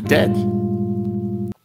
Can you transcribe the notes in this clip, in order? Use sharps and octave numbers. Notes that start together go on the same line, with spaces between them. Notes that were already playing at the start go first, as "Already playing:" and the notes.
G2 A#2 G3 G#3 F4